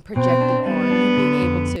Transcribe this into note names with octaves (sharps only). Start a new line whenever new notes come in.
B2 C4
D4
G3 B3
D4
D3
F2